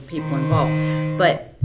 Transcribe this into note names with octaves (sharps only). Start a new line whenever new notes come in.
D#3 C5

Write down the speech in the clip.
people involved, but